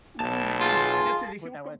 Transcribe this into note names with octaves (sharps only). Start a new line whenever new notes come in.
B1 A5
F4 G#4 C6